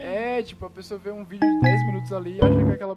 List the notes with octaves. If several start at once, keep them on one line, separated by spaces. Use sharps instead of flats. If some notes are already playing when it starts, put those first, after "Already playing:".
D#4 G#5
B2 G#5 B6
D2 G#2 C#4 B4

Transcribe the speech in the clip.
É, tipo, a pessoa vê um vídeo de 10 minutos ali e acha que aquela